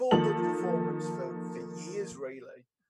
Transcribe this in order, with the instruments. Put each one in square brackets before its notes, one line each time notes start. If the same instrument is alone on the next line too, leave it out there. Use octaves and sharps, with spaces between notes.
[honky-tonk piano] D#3 F3 A#3 A4 F#7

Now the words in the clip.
all done performance for for years, really.